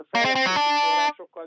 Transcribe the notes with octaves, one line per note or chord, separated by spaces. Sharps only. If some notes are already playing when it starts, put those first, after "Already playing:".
A#3
C4
C4
F#3
D4